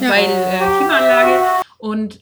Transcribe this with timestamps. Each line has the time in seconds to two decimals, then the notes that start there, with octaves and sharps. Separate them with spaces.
0.14 F#3
0.60 G4
0.91 E5
1.23 F#4